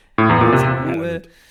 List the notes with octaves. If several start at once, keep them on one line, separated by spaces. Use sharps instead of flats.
A2
E2
A#2
C3